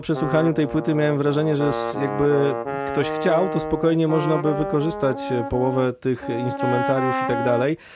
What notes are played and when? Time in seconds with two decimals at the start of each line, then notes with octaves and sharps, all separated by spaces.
0.15 C3
0.51 A#2
1.21 G#2
1.57 A#2
1.93 G#2
2.29 A#2
2.65 C#3
3.01 D#3
4.08 F3
4.43 G3
4.79 G#3
5.14 C#4
5.51 C#4
6.22 C#4
6.58 C#4
6.94 C4
7.29 C#4